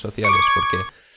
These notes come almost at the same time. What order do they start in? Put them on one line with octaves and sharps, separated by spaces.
C#6 D6 G#6